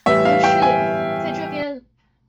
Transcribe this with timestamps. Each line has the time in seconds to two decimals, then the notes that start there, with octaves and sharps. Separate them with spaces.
0.06 A2 E3 G3 E5
0.25 F5
0.44 G5
0.62 G#5